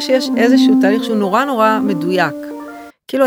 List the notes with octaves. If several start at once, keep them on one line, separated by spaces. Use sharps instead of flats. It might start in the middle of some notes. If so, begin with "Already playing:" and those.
Already playing: D4
C4
A#3
C4
C4
A#3
C4
C4
D4
A#4
D5
F5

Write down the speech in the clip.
שיש איזשהו תהליך שהוא נורא נורא מדויק. כאילו